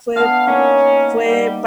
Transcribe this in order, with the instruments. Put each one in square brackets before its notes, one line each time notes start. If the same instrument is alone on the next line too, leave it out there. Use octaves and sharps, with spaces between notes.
[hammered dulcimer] B3 D4 [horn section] F5
[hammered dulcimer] A#3 D#4 [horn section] C#4
[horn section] G3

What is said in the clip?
fue fue,